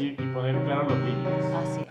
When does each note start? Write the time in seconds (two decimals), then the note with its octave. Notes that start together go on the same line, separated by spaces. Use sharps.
0.18 C3
0.54 D#3 F#3
0.89 C3
1.25 D#3 F#3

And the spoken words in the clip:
y, y poner claros los límites. Así es.